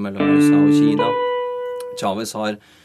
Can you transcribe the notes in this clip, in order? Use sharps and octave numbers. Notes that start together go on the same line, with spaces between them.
D3
B4